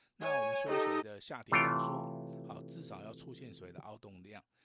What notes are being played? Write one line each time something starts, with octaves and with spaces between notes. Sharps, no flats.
C#5 G#5
D#4 G4 A4 D#5
C3 E3 A3 F4 C#5 G5